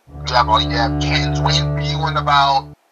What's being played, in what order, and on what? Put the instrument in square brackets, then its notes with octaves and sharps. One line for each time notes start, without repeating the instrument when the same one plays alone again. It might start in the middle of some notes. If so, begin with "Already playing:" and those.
[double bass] D2 D3